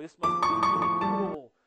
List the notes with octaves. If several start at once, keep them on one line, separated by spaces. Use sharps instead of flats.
F3 D6
C#6
A2
C#6
F3
C#6
G3 A5